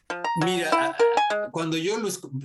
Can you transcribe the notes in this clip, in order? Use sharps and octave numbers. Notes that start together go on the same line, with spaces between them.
F3
A#5
F#3
E4
A#4
G#5
G#3